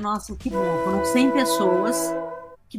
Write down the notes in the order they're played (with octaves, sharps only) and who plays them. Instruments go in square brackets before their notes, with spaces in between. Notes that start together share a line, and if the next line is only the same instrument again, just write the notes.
[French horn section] E3 C#4 E4 [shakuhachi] B4